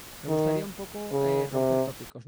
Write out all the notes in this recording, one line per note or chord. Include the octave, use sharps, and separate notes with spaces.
D#3
C#3
C3